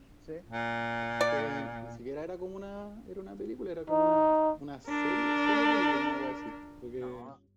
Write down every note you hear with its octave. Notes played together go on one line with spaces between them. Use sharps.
A#2
D5
D#4
D4 A#4